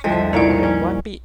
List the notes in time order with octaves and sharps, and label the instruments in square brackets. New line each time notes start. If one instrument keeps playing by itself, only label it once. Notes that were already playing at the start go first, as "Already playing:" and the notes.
[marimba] E2 G3 D#5 [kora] D3 F3 E5
[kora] A#2 D#3 C#5 [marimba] E4 D5
[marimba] F3 C5
[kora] C#4